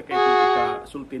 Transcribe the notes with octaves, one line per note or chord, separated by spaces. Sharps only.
F#4 G#4